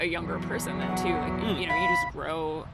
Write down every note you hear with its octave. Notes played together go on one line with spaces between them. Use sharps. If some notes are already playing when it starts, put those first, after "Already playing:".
E2 F#3
F#5
F5 B5